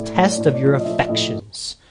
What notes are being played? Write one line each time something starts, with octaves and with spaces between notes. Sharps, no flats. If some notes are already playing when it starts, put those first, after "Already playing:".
Already playing: A2 D5
A3
C#5
D5
A2 C#5
D5
F3
D#5
F3 E5
A2 D#5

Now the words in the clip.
test of your affections.